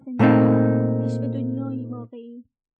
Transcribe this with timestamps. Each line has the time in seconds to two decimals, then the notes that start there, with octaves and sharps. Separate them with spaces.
0.19 A#2 A3 A#3 C4 D#4